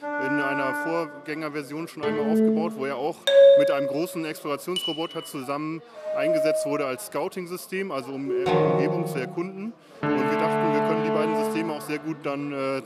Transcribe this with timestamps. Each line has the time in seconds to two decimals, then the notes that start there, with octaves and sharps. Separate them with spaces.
0.01 D4
2.03 A3
3.27 C#5
4.76 F#7
5.96 D#5
8.26 F#4
8.46 D#3 F3 F#3
10.03 D3 A3